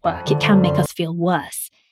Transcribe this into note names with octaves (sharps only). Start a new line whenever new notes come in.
F2
D3
F#2
C6